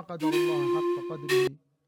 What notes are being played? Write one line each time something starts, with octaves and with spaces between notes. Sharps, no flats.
D#4
F4
F#4